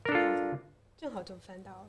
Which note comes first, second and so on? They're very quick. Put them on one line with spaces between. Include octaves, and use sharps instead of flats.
A#4 D4 A4 F4